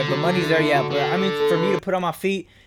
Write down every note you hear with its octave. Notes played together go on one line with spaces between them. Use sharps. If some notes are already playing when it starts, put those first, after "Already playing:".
Already playing: D3
F#3
F#3
F#3
E3
E4
F#4
D3
A4
B4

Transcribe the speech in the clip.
If the money's there, yeah. But I mean, for me to put on my feet,